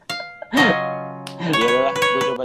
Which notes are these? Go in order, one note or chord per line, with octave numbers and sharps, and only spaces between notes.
F5
C#3 F#3 C#4 F4 D#5
C#5
B4
C#5
B4
C#5
B4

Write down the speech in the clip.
ya udahlah, gue coba